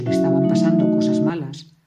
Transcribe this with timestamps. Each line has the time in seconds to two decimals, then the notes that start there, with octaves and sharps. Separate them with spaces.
0.06 F#3 C#4 E4 F#4 E5
0.42 F#3 A3 D#4
0.79 A3 D#4 F#4 D#5